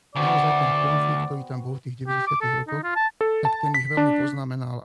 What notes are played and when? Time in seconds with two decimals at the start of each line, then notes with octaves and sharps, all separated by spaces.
0.15 D2 B3 C4 F#4 D5
2.08 G4
2.27 D6
2.41 A4
2.68 D#4
2.83 F4
2.96 A5
3.21 A4
3.45 A5
3.74 B6
3.97 D4